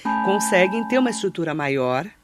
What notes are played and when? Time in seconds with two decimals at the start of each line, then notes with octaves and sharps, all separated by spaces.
0.05 A3 C#4 G#5 A5 B5 G6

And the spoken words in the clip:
conseguem ter uma estrutura maior,